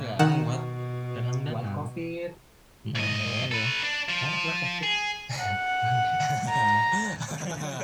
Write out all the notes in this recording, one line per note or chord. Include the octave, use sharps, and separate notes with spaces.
B2 D#3 F#5 E7
D2 D#5
A4 B4
D4
F3
G#4
F#5
A#5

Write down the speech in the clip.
lelang buat lelang. Buat covid. Mm-mm. Iya. Enak lah covid.